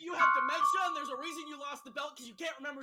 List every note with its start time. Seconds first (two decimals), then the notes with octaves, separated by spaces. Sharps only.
0.19 C6 C#6 D#6 F6 F#6 C#7
0.61 C#6 D6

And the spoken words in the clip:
You have dementia, and there's a reason you lost the belt because you can't remember